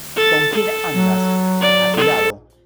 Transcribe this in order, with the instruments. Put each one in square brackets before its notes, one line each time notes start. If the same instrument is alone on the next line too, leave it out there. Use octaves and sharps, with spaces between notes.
[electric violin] A4 A6
A4
[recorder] F#3
[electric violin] D5
A4